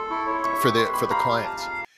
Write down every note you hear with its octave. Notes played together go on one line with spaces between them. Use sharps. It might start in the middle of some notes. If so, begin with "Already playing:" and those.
Already playing: A4 C6
E4 C#6
C#5
E5 C#6
G4
B4 C6
G4 B5
F5 A#5
F5
F5 A5
F5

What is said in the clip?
for the for the clients.